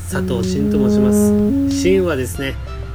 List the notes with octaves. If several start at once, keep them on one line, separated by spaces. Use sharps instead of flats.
F#3
G#3
C#4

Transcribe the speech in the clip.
佐藤真と申します。真はですね、